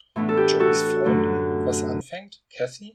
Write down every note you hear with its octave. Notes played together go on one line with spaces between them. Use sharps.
A2 E3 B3 D4
A4
G4
F#4 A4
F#2 D3 F#3 A3 D4